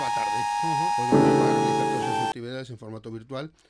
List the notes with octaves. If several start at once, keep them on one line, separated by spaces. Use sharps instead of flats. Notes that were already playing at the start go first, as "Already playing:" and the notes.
Already playing: G#5 A#5
C#3 E3 A3 D4 G4
G5 A5